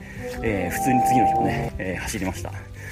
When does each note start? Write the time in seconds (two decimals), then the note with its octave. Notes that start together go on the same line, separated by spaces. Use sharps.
0.18 B3
0.61 D#3 E3 G#3 G5
1.32 A#2 C#3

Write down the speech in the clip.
えー、普通に次の日もね、え走りました。